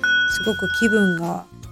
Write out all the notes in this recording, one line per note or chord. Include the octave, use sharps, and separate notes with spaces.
F#6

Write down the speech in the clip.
すごく気分が